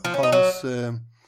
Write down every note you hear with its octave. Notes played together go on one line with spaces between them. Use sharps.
F3
C#4
D#4
F#3